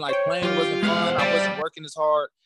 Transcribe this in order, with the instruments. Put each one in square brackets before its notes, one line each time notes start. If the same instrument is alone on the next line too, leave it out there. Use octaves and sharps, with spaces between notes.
[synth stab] C5 G5 [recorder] C#5
[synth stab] F#3 [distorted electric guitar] F4 [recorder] G4
[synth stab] G#3 B3 [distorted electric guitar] F5 F#5 [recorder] F6
[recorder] C5
[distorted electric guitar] G3 [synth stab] C5 E5 A5 [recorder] D5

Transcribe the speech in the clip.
Like playing wasn't fun. I wasn't working as hard.